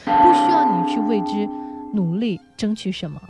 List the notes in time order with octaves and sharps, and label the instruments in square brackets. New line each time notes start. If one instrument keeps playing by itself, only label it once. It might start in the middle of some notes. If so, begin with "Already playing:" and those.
[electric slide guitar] C4 D4 G#4 F5 A5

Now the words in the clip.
不需要你去为之努力争取什么。